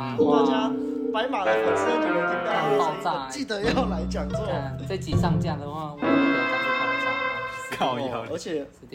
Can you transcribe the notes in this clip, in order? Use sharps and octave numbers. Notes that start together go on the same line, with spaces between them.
B3 C4 D4 A4 A#4
A2
G2
D#4
F3
B2
A3
C#3
B1 F#3 B3 C#4 D#4 A4
E1 C3 E3 A#4 E5
F2 A2 D#3 F3
B3 C#4 E4 C5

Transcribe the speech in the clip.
哇，大家白马的粉丝很久没听到他的声音了，记得要来讲座。这集上架的话，我那个表单会爆炸哇！靠腰，而且